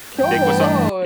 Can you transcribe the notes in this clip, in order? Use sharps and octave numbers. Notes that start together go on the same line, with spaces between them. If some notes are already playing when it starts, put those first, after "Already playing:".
G2 E3 A3 D4 G5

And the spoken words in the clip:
Que aí começou- horror.